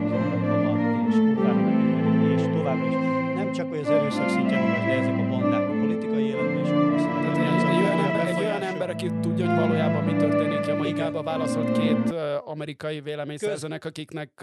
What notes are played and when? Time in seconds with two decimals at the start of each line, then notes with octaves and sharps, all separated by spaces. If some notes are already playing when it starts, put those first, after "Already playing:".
Already playing: A2 F3 A#3 D4
0.12 C4 C5
0.44 D4 D5
0.74 A#3 A#4
1.06 A3 A4
1.36 A2 E3 G3 A3 C4 G4
1.67 A3 A4
1.98 A3 A4
2.61 C4 C5
3.84 A2 G3 C4 D4 D5
4.16 F4 F5
4.47 E4 E5
5.40 D4 D5
5.71 A3 A4
6.03 A3 A4
6.33 D3 F3 A#3 C4 D4 C5
6.64 D4 D5
6.95 E4 E5
8.82 A2 E3 G3
9.43 F4 F5
9.74 E4 E5
10.05 D4 D5
11.30 A#2 A3 C4 D4 C5
11.61 C4 C5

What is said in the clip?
az romokban van, és kurvára nem működik, és továbbra is nem csak, hogy az erőszak szintje magas, de ezek a bandák a politikai életben is komoly szerepet Tehát egy, játszanak. egy, olyan ember, egy olyan ember, aki tudja, hogy valójában mi történik. Jamaikába válaszolt két ö, amerikai véleményszerzőnek, akiknek...